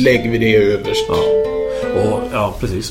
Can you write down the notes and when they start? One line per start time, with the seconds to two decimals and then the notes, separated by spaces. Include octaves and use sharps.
0.15 F5
0.84 A4
1.16 G3
1.44 C4
1.82 B3